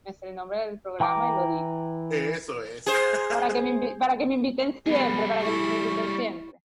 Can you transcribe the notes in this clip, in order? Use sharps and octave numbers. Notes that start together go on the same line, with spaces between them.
E3 G5 A#5 D6
G#4 C5
G3 B3 G#4
E4 C#6